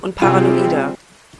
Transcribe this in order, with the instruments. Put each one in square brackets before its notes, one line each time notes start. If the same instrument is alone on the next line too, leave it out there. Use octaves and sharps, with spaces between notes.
[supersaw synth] C3 G3 C4 [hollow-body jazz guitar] F4 G#4